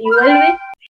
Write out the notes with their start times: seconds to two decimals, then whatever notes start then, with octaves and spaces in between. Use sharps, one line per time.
0.05 B5
0.11 F6
0.16 G6
0.22 C6
0.28 G5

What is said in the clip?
Y vuelve.